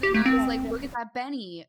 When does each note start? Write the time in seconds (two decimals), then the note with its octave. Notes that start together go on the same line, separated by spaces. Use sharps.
0.03 G4
0.14 A3
0.26 C4